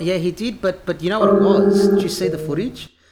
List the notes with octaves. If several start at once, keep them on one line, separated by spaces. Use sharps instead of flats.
G3 G#3 F4 G4 G#4
D#3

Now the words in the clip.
Yeah, he did, but but you know what it was? Did you see the footage?